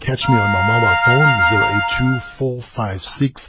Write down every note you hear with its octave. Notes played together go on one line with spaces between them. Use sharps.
F5 A#5